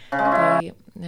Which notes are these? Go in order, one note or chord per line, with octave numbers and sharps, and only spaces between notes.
C#3
G#3
C#4
E4